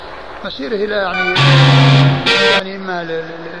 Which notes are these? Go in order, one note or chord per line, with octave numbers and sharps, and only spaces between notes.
F#5 D6
F2 C#3 E3
G3 A#4